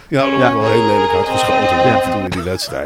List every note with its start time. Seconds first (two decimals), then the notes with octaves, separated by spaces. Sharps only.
0.20 C#4
0.61 G#4 A#4
1.26 C4 D#5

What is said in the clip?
Ja, er Ja. wordt wel heel lelijk hard geschoten hoor, Ja. af en toe in die wedstrijd.